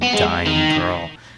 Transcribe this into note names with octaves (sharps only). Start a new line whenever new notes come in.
B3
G#3
D#3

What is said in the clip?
dying girl?